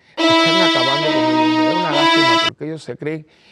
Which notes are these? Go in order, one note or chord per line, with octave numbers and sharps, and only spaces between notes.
E4
D#4
E4